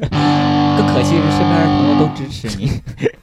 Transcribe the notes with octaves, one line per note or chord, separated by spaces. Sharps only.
G2 D3